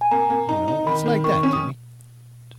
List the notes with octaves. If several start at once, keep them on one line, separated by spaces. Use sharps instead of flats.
G#5
A#3 A#5
A#3
D#4 A#5
D#4
D#3 B5
D#3
D#3 C#6
C#4
D#6